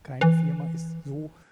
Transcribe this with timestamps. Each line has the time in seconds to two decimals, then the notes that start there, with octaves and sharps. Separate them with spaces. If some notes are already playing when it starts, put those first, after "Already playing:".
0.21 E3